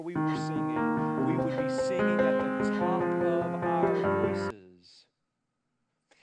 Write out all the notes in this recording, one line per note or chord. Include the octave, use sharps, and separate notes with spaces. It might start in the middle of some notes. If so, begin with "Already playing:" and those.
D#3
D#3
D#3
A#3
D#3
C3
C4
C4
C4
G#3
C4
C4
G#3
F3
F3
F3
F3
F3
G3
G2
G3